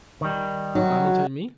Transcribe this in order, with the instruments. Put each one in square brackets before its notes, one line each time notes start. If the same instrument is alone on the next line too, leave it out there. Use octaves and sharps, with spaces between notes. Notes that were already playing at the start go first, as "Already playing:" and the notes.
[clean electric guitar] D#3 G3
[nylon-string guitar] F#3 [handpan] D#4
[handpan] F#4